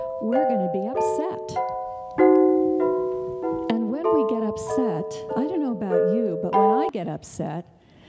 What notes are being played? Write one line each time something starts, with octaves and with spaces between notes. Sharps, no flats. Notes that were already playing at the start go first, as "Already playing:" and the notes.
Already playing: C5 E5 B5
C5 D#5 G5
F#4 A4 D#5 A5
C5 D#5 F#5 B5
D#4 F#4 C5 F#5
F#4 B4 E5 B5
E4 G4 B4 F#5 B5
A4 E5 A5 C6
A4 D#5 F#5 B5
A4 C5 D#5 A5
A4 C5 D#5
A4 D#5 G5 B5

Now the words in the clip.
we're going to be upset. And when we get upset, I don't know about you, but when I get upset,